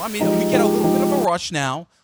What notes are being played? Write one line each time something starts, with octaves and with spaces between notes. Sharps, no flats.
F3 G#3 D#4 G4
F3 G#3 D#4 G4
F3 G#3 D#4 G4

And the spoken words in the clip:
I mean, we get a little bit of a rush now.